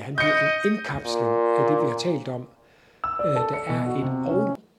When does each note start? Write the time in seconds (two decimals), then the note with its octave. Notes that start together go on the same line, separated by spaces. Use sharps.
0.18 D#5 G6 C#7
1.06 A#2
3.04 E6
3.19 D5
3.36 A4
3.53 C#7
3.69 B2
3.86 F#4
4.02 C3
4.29 C#4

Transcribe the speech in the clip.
Han bliver en indkapsling af det, vi har talt om. Øh, der er et og